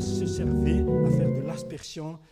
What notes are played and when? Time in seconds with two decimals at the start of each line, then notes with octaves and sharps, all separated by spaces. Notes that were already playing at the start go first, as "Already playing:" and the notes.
Already playing: G2 E3 G3 B3 F#4
0.37 D2 D3 G3 A#3
0.87 C3 D#3 F#3 A3 B4
1.13 C5